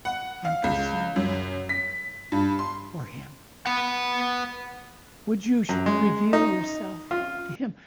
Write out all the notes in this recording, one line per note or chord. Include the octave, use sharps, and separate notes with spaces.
F#5
F5
C#2
F#2
B6
G2
C6
B4 F#5
F#2
G#3
D#4
F4